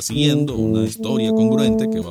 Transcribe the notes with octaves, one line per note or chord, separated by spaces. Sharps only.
D3
A2
A3